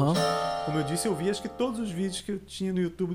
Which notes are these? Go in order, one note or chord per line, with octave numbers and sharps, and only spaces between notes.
C4 D4 A4 D#5 F5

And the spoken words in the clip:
Uhum. Como eu disse, eu vi acho que todos os vídeos que eu tinha no YouTube